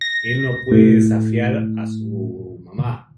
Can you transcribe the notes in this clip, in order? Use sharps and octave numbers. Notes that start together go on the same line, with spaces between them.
A#6
A2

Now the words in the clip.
él no puede desafiar a su mamá.